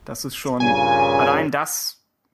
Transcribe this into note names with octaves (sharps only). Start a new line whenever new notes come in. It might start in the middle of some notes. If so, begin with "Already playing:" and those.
G2 A#2 C#3 G#5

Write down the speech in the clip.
Das ist schon, allein das